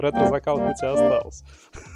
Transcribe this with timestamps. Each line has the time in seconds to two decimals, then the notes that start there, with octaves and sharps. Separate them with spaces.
0.13 F2 C3 G3 A#3 G5
0.54 F2 C3 G3 A#3
0.66 G5
0.80 F5
0.93 C3 A#3 D4 D5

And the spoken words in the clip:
ретро-закалка у тебя осталась.